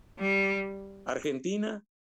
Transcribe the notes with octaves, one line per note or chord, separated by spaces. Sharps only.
G3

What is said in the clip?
Argentina